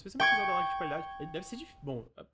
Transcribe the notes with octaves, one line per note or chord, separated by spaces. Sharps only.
G5 C#6 G#6